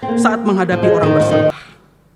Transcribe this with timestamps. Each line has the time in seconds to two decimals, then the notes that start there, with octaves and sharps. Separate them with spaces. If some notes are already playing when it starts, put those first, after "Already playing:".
0.02 C4
0.09 A#3
0.72 F3
0.83 G#3
1.03 D#3
1.20 F3
1.31 D#3